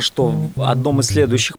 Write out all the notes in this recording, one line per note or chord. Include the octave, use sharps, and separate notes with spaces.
D#3
C3
A#2
G2
A2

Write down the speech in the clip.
что в одном из следующих